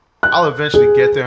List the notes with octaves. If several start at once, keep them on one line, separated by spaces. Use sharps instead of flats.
F#6
G#4